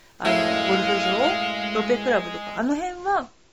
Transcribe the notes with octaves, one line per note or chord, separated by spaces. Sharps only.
F#2 A2 G#3 E4 F5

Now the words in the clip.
あのゴルフ場ロペクラブとかあの辺は